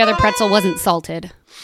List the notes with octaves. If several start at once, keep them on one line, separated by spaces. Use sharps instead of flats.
D#5
F4
C5
B4